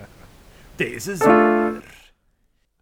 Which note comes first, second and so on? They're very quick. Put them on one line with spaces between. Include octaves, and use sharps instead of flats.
A4 D4 A3 F4